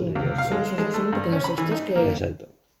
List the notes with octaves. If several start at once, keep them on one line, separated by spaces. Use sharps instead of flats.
C#2
F5
G#3
G#3
A3
G2
C#4
B5
E3
D#4
A#3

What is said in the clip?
sí, no, son, son, son pequeños extras que, Exacto.